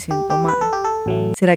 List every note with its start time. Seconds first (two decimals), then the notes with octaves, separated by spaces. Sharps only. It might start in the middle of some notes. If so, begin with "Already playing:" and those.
Already playing: E2
0.11 G4
0.30 G4
0.48 B4
0.61 A4
0.73 G4
0.84 A4
1.06 A1 A2 F#3 A3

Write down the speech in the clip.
siento mal. ¿Será